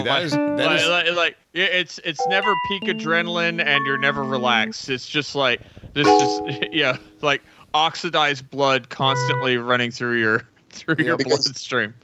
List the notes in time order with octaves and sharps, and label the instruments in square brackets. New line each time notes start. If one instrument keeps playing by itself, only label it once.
[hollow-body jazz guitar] D4
[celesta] B4 F#5 G5
B5 B6 F7
[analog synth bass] A3 [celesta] F7
[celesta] C#6 A6
[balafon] D#4 G#4 B4 F#5 G#5
[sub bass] C3 [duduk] B4